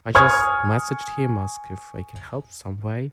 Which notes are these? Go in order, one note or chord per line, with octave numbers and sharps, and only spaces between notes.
G#5 C#6 D#6 F6 G#6